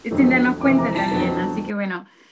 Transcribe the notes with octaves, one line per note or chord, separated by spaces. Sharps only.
F2 D3 F#3 A3
F2 C3 E3 D6
A#5
A5
F2 D3 F#3 B3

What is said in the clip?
Sin darnos cuenta también. Así que bueno,